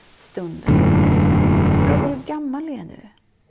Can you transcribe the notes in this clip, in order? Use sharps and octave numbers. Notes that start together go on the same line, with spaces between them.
E1 F#2 A2 D3